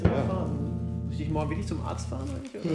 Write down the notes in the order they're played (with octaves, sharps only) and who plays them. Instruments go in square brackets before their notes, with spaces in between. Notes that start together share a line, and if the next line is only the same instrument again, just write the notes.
[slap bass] E2 A#2 F3 A3